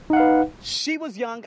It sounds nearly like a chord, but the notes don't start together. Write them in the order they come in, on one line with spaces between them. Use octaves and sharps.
D#4 F#5 F5 B4